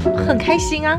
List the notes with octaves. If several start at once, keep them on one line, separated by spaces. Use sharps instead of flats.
F#3 E5
E5
F#3 A#5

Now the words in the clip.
的，很开心啊。